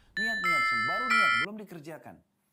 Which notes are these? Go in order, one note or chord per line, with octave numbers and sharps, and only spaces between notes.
A6
E6 C7
E6 F6 B6 D7